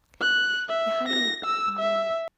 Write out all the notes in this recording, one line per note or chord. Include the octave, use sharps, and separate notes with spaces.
F#6
E5
A#6
E6
E5